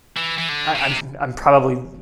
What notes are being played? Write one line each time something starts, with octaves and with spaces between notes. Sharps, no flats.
E3
E3
D3
B2
C3